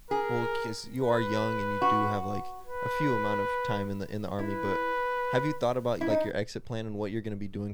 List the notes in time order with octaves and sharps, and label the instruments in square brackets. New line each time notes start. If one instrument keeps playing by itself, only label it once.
[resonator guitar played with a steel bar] G#4 [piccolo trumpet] A#4
[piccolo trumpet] B4
[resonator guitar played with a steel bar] F#4
[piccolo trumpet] B4
[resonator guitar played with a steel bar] E4 [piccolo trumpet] B4
[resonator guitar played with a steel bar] E4
D#4